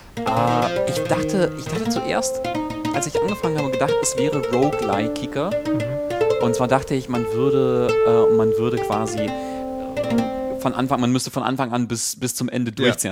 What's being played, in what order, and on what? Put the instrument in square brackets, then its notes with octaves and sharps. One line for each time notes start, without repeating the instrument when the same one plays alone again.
[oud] A#3
C4
D3
D#3
F3
G3
F3
D#3
F3
D#3
D#3
A3
A#3
C4
F4
D#4
D#4
D#4
F4
A#4
C5
A#4
C5
C5
A#4
C5
A#4
A4
A#4
C5
G4
A4
G4
D4
D4
D#4
D4
F4
A4
C5
A#4
A4
A4
G4
G4
F4
D4
C4
D4
C4
A#3
C4